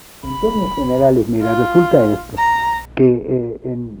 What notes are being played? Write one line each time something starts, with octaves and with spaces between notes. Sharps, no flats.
B5
F4
A#5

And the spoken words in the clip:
En términos generales mira resulta esto que eh,